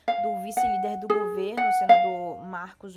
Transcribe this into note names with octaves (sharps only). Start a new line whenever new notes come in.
F5
F#5
G#4
F#5
F5